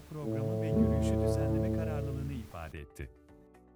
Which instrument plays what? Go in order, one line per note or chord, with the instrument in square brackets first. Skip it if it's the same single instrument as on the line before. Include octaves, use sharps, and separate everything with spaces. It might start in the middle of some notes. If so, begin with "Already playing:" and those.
[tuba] A2
[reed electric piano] D#2 A3